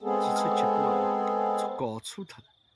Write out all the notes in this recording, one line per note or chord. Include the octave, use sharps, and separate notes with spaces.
G#3 B3 C4 G#4 A4